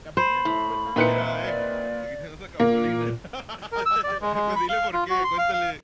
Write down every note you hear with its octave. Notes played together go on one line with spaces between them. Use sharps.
C5 B5
A2
A#2 C4 D#4 E4 B4 C#7
D5
A#2 A#3
A#4
E6
D5
G#3
G#3
B5
F5
F4
F#4
C6
F5
F5